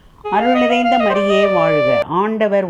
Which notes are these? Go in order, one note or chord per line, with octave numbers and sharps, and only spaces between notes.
G#4
F5
D#5
F5
F5
D#5
C5
D5
D#5
D5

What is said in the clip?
அருள் நிறைந்த மரியே வாழ்க. ஆண்டவர்